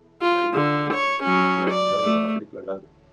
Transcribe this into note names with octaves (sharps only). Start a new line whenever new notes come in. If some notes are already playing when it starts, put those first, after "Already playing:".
F4
D3
C#5
F#3 C#4
D5
A3